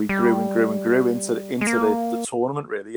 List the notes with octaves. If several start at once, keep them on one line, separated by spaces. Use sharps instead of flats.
G3
G#3
A#3